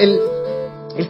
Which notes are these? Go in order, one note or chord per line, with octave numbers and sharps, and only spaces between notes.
A4
B4
C5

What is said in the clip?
el, el